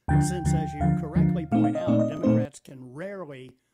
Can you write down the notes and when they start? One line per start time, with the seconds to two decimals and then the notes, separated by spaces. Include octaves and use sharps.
0.08 D#2 D3 F3 G5
0.44 D#2 D3 F3
0.80 D#2 D3 F3 F5
1.15 D#2 D3 F3
1.52 A#2 A3 C4 D#4 F5
1.64 F5
1.75 D#5
1.87 A#2 A3 C4 D#4 D5
1.99 D#5
2.12 D#5
2.23 A#2 A3 C4 D#4 C5